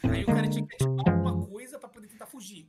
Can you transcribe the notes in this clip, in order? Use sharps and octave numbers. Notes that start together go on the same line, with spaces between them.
D1 E2 A2 C4
D3 D#3 G#3 A#3
C3
F#2 E3 F3 G#3